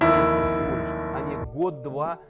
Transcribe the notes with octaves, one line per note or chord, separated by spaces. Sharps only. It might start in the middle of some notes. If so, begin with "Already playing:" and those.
F1 D#2 D#3 E4